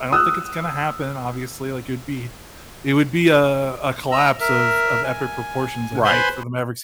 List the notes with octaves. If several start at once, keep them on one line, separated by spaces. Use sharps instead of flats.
D#6 E6 F#6
D#5 A#5 E6
A#4 E5
G#5
B4 C5 G#5 B5 C6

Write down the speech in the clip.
I don't think it's gonna happen. Obviously, like it would be it would be a, a collapse of of epic proportions, I right, for the Mavericks